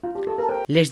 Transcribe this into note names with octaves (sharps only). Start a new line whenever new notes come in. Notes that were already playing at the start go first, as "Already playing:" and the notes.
F4
G4
A4
A#4 A5
C5 G5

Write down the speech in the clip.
Les